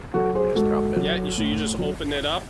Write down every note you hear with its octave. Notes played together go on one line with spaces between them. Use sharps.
F#3 F#4 A4
G#4 C5
G#2 F#4 A4
F#3
A2
F#3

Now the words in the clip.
you just drop it. Yeah, you, so you just open it up.